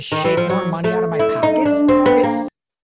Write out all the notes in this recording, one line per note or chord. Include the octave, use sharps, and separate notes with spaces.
D#3
E3
F3
F#3
A3
E4
D#4
D4
C4
B3
A#3